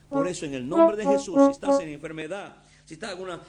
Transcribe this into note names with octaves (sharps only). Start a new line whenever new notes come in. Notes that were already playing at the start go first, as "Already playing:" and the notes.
C#4
E4
C#4
C#4
C#4